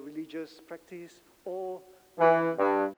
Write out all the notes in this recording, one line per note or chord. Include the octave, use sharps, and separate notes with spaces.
E3
G2